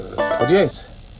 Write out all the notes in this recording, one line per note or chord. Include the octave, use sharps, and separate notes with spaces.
A3 D4 B4 D5
E5
D5 F#5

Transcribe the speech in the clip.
とりあえず